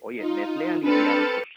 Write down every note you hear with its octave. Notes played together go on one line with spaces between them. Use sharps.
D#4 F4
C4 D4 A4 B4 F6 A6 C#7